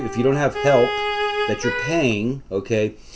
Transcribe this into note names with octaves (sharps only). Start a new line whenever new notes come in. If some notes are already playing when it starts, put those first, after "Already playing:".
Already playing: G4
G#4
B4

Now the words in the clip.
If you don't have help that you're paying, okay,